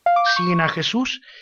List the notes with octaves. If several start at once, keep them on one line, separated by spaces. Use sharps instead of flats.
F5
D6
G6
C#6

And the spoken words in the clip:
siguen a Jesús